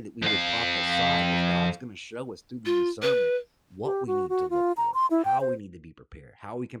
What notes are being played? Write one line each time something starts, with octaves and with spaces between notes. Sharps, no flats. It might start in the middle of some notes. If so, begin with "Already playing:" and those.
F2 F5
F4
B4
G4
F#4
F#4
F4
A#5
C6
E4
G5
C5